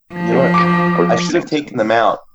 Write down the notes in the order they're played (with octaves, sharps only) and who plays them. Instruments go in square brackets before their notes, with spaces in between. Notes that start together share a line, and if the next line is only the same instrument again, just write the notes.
[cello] F3
[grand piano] D6